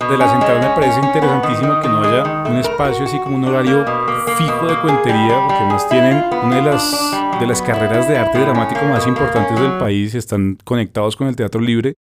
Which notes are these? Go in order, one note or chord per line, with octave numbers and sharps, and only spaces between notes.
B2
C#4
G#3
C#4
C#4
C#4
B3
D#3
D#3
D#3
G#3
D#3
A3
A#4
F#4
F#4
F#4
D4
A#3
B2
A#3
A#3
B2
A#3
G#4
G3
G3
G3
G#4
E4
F4
B3
F4
D4
D4
G3
F#3
B3
E4
E4
E4
A2
C#4
A#3
B2
A#3
C#4
F#3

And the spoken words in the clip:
de la central me parece interesantísimo que no haya un espacio así como un horario fijo de cuentería, porque más tienen una de las, de las carreras de arte dramático más importantes del país, están conectados con el teatro libre.